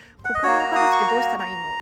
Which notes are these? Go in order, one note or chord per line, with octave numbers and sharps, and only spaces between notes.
F#5
D#5
A#3 F#4 C#5
A#5
D#6
C#6
A#5
A#5